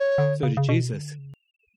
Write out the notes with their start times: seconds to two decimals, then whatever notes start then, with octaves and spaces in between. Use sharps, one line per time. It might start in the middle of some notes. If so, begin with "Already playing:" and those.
Already playing: C#5
0.18 D3
0.43 C#3
0.57 C#3
0.69 B2
0.93 D3
1.19 C#3